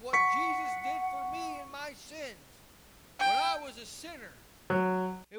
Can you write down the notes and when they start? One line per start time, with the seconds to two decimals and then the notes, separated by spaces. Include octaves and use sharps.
0.13 F#5 C#6 B6 C#7
3.20 G5
4.70 F#3